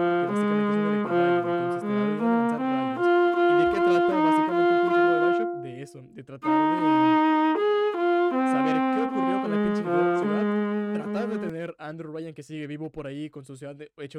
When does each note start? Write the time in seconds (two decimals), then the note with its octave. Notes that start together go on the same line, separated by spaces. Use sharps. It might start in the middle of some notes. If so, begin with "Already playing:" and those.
Already playing: F3
0.32 G#3
1.08 F3
1.47 F3
1.85 G#3
2.23 A#3
2.61 C4
3.00 F4
3.37 F4
3.76 F4
4.15 D#4
4.52 F4
4.91 F4
6.44 D#4
6.82 D#4
7.58 G#4
7.97 F4
8.35 C4
9.11 C4
9.49 G#3
9.88 F3
10.26 G#3
11.03 G#3